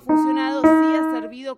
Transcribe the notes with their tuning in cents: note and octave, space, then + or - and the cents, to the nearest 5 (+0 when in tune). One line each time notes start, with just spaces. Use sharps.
D#4 -5
D#4 +35